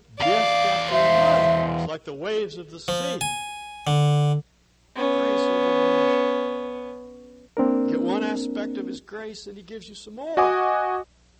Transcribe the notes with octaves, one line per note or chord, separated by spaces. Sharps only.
E2 D5 F5
C5 E5
F3
G#5
D3
B3 C#4
A#3 C4 D4 A#4
F#4 D#5 F#5 G#5 D6 D#6